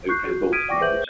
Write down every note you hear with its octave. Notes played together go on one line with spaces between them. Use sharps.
C#6 F#6 G6 C7
F#4
D#6 F6 G#6 B6 D7 D#7
D5 F#5 G5 C#6 D6 A#6
G#4 B4 C5 E5 G6 F#7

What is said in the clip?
you can both languages.